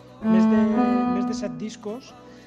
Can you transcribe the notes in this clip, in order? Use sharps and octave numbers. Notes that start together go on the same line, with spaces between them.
A3
B3